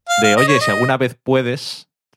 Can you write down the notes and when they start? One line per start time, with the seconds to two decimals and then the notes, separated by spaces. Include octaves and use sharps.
0.09 F5
0.24 F5
0.37 D#5
0.48 C#5
0.61 D#5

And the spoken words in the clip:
de, oye, si alguna vez puedes